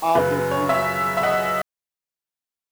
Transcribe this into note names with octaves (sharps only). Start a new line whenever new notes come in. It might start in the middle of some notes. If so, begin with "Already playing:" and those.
F#2 C#3 F#3 B4
B4
C#5
C#5 E5
E5
D#5 F#5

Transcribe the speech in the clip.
obvious reasons.